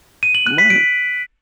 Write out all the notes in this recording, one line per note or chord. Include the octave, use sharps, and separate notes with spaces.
D#7
F#7
F#6
B6
D7